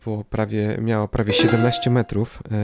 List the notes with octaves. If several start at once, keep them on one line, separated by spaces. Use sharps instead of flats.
B4
E4
F5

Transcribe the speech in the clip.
było prawie, miało prawie 17 metrów